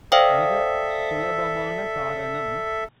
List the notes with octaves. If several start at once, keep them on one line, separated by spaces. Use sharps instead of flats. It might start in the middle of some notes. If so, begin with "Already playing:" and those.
A4 C5 D5 E5 F5 G5 D#6